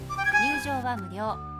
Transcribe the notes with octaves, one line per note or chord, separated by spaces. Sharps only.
D6
G5
G#6
G#5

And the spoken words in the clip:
入場は無料。